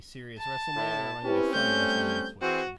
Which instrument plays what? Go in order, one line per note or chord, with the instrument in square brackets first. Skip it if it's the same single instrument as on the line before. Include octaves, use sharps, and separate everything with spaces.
[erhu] A5
[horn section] A2 E4
[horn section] C4 C#4 [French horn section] E4 G4 B4
[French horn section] G3 A3 [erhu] G6
[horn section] E3 C4 G#4 [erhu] F#4